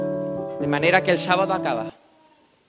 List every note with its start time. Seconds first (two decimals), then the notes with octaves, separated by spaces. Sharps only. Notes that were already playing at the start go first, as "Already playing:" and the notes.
Already playing: D3 F#3 E4 C#5
0.14 E4
0.37 G4
0.60 D3
0.84 D4
1.07 E3
1.30 E4
1.53 E4